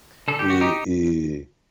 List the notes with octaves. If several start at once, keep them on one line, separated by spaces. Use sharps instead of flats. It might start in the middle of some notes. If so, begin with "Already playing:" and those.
D3 A4
G4
F#4
D#4 G4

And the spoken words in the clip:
y,